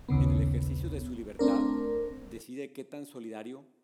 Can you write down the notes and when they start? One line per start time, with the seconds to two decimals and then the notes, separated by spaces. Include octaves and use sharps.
0.09 A#1 D#2 C#3 B3
1.39 A3 C4 D4 A#4